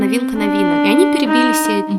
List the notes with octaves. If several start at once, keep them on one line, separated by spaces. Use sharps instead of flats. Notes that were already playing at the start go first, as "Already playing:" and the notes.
Already playing: C4
D4
D#4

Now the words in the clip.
новинка новинок. И они перебили сеть mm-hmm.